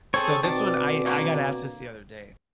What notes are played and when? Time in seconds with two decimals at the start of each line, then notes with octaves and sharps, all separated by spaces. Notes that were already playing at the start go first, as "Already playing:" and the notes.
0.14 C4 G#4 A4 C#5
0.43 B2 D#3 C4 D5 A5
1.06 D3 F#3 A#3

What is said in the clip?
so this one, I I got asked this the other day.